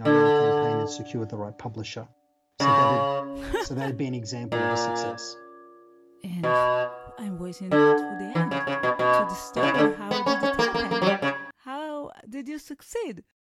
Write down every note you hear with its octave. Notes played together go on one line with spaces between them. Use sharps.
D3
C#3
A#2
B2
D3
E3
C#3
C#3
B2
B2
B2
C#3
C#3
D3
B3
C#4
C#4
A#3
A#3
A#3
F#3
G3
C#3